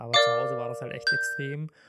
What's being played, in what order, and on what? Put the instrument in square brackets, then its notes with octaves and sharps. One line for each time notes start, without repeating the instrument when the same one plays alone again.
[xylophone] A#4 D5 F5 D6
G6